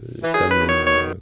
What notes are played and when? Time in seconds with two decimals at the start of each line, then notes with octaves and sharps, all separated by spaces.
0.23 E3
0.33 D#3 F#3 G#4
0.51 B4
0.59 C#3
0.68 B2 D#3 C#5
0.87 C#5